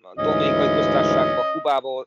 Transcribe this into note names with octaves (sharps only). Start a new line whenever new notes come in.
D2 G#2 E3 C#4 D#5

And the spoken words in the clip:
Dominikai köztársaságba, Kubába,